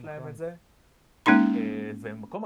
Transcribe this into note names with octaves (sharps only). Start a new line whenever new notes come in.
G#3 A#3 C#4 D#4 B5